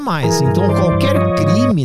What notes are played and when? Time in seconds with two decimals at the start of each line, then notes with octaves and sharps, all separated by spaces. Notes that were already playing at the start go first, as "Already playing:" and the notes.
0.23 E3 G#4 A#4
0.46 G2
0.69 E3 C5 D5
0.92 G2
1.14 F3 C#5 D#5
1.38 G#2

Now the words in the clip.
mais. Então, qualquer crime